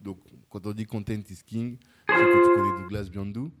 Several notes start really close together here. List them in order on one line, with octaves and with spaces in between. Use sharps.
G#4 C5 F4